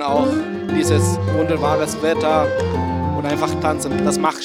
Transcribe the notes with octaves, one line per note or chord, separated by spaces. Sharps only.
A#3
C4
D4
D#4
G3 F4
G3
D3 F4
G2
F3
G2
D#3 C5
F2
D3 A#4
C5
D#2 A#4
A3
A3
C3 A#4
F2 C5
C3 C5
F2 A#4
C3 A4
F2
D3
D2
D#3 F4
F2
C3
D2
G3 F4
G3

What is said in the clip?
auch dieses wunderbares Wetter und einfach tanzen. Das macht